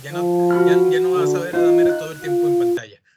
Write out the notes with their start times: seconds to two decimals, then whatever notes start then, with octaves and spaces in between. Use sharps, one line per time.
0.12 F3
0.51 F#4 B5 F6
1.13 D3
1.53 D#4 F4
1.89 F#6
2.21 F4